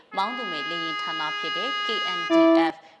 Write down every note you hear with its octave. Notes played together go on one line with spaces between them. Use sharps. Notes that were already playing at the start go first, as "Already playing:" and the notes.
G#4
E4 D5